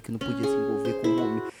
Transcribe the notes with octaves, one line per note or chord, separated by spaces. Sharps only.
C#4
G#4
C5
E4
F#4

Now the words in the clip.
que não podia se envolver com o Romeu.